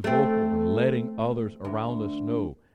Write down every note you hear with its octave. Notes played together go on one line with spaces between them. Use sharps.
A3 C4
D2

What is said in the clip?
vocal and letting others around us know